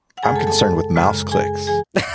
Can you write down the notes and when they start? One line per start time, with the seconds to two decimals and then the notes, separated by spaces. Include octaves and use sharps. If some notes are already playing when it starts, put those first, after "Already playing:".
0.18 F#5
0.23 F#2 C#3 G#3 G#4 G#5
0.36 A4 A5
0.47 A4 A5
0.59 A4 A5
0.96 F#2 C#3 G#3
1.31 G#4 G#5
1.67 E3 G#4 G#5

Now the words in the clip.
I'm concerned with mouse clicks.